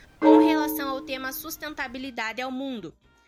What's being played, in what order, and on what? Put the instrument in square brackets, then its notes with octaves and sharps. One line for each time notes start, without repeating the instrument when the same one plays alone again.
[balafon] D#4 A4 C#5 A5 A#5